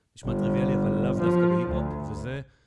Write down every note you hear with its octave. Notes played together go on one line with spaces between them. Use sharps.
G1
F3
D2